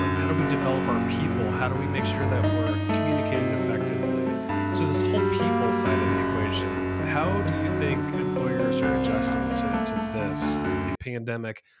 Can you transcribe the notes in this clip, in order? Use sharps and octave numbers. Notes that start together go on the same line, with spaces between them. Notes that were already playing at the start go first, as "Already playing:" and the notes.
Already playing: F#2 D3
F#2
F#1
F#3
A#2
A#2
F#3
G1
G1
A3
G1
D#4
D#4
A3
D#4
C3
F#3
C3
C4
A3
G2
F#3
F#3
G3
A#3
G3
F#2
F#1
F#1
F#3
F#2
D#3
F#1
D#3
F#3
D3
F#3
C4
C4
C2
A#3
C2
A#3
A3
A3
D3
D2
F#2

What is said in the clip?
Like, how do we develop our people? How do we make sure that we're communicating effectively? So, this whole people side of the equation, how do you think employers are adjusting to, to this, the pandemic,